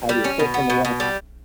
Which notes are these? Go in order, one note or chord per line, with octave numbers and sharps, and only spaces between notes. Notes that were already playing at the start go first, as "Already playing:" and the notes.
G3
C#4
B2
B3
B2
B2
G3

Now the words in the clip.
I'll be the first one to watch.